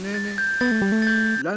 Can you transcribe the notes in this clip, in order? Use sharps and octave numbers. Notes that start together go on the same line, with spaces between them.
A6
G6
B3 A6
A3
G3
A3
A6
G6